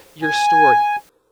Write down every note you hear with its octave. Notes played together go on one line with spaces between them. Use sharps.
G#5